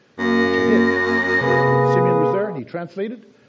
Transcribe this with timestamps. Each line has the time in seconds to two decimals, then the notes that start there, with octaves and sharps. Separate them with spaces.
0.19 F#2 A#3 A#6
1.41 C3 A#3 G#4 B4